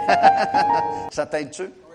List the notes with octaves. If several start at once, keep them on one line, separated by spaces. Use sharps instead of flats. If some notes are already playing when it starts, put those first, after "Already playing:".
Already playing: G#5
F5
G5
G#5
A#5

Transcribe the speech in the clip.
ça t'aide-tu?